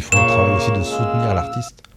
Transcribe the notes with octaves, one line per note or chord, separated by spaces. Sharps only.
A#2 C#3 A#3 C#6 E7
G#3 F5 E6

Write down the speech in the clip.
font le travail aussi de soutenir l'artiste,